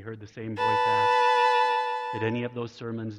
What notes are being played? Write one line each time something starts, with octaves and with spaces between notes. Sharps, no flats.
B4 A5